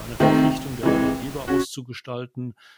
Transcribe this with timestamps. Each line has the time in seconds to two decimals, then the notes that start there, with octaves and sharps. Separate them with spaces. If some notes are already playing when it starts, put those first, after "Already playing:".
0.20 C3 D#3 A3 C4
0.83 C3 E3 G#3
1.48 C#4 F#4